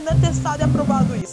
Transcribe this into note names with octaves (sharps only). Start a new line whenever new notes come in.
D2 C3
D2 C3 B3 D4
A3 C4
G3 B3
E3 G3